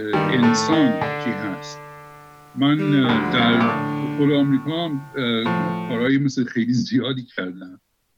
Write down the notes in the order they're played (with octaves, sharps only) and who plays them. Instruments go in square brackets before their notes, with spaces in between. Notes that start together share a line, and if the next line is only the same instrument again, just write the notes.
[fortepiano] G2 G3 [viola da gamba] D#3
[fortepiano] A2 A3
D#3 D#4
D3 D4
[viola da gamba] G3
[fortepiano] D#3
D2 D3
[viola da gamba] F3
[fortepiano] C2 C3
C3
A#2
[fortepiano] A2 [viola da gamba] D3
[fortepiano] A2 [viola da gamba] F3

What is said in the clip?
انسان چی هست. من در خود آمریکا کارهایی مثل خیلی زیادی کردم.